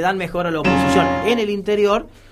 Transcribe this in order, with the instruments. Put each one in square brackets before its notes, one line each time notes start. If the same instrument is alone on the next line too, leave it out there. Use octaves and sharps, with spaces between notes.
[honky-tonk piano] F1 F#3 E7 [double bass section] C#4 [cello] F4